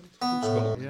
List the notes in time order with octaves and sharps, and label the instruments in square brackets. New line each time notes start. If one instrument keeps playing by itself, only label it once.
[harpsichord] B3
A2